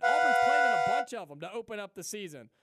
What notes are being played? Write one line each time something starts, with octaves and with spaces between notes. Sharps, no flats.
B4 F5 F#5